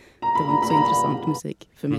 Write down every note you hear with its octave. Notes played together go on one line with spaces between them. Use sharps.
A#5
B5
A#5
B5
A#5
B5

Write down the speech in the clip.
det var inte så intressant musik för mig.